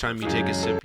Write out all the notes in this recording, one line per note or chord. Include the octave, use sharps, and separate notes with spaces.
F#2 C#3 E3 G#3 G#4
A4